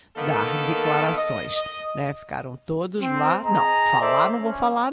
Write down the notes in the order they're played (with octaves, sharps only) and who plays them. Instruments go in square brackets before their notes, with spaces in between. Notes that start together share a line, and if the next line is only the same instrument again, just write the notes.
[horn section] D#3 A#3 B3 A4
D#5
[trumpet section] C4
G#4 D#5 A#5
A4 C5 D5 E5
C#4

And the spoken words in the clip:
dar declarações, né? Ficaram todos lá, não, falar não vou falar